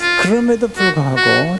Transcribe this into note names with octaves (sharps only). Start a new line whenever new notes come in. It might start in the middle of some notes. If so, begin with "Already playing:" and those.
F4
F#4
F#4